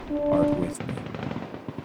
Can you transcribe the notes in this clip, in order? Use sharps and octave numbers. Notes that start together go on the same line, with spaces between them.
D4